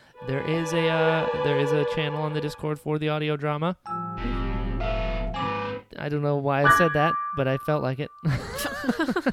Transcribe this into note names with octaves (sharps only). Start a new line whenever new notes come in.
B4 D5 G#5 A5
A2 F3 G3 G#5 E6
E1 F2
B3 A4 E5 F5
G#1 C4 B4 G#5 D6
D6 F#6 G#6 A#6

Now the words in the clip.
there is a uh, there is a channel on the Discord for the audio drama. Mm-hmm. I don't know why I said that, but I felt like it.